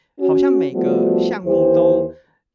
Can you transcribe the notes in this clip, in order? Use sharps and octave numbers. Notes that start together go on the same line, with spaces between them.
C#4 F#4
F3 G3 A3 B3 F#4
D#2 E3 G4 C5